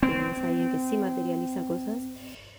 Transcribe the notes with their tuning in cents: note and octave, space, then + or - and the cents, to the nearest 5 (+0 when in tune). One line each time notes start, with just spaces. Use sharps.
C4 -25